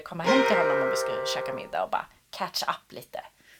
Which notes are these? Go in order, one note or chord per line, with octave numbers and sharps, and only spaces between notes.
C3 A#4 C5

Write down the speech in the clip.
komma hem till honom om vi skulle käka middag och bara catch up lite.